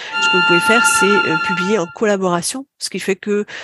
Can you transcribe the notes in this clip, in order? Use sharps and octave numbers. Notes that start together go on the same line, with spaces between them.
A5 F6